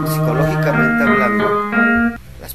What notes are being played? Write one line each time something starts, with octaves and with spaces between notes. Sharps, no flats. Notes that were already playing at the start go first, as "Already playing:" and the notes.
Already playing: D#3
A#3
G#3
G#3
A#3